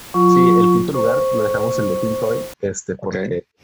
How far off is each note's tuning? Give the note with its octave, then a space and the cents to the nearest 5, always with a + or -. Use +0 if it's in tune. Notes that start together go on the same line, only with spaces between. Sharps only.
F#3 -40 F4 +0 C#6 +15
C5 +5 C#6 +0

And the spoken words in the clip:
Sí, el quinto lugar lo dejamos el de Teen Toy, este, porque